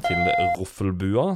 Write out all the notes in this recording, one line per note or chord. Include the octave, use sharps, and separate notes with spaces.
F5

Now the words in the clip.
til Roffelbua,